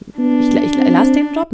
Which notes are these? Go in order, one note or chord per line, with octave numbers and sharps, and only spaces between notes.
B3 D4
C4